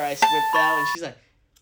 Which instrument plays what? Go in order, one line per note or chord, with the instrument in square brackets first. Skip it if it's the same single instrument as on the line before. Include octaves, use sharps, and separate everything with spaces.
[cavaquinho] A5
[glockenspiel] B5 C#6 A6